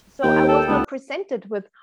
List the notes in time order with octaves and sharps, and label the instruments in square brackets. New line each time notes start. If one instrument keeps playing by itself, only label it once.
[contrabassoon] D#2 [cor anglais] G5
[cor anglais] A4
[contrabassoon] C#2 [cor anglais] B3